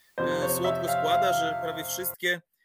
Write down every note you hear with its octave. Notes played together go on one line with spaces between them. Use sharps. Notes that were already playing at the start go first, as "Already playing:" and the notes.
F2 C3 F3 C5
C#5
E5
F5
F5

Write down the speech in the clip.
y, słodko składa, że prawie wszystkie,